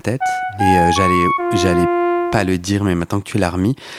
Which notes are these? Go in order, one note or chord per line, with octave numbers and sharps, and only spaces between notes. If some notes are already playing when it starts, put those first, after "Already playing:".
F#5
G#5
C#6
F4